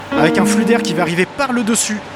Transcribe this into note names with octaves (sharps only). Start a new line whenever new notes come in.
C#4
A#3 D#4
G#3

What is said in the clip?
avec un flux d'air qui va arriver par le dessus,